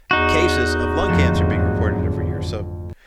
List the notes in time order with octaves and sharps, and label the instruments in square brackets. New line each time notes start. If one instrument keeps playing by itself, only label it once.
[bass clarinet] E2 [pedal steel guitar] D#4 F#4
[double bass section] G#1 D3 F#3 [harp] F2 A3 E7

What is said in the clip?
cases of lung cancer being reported every year. So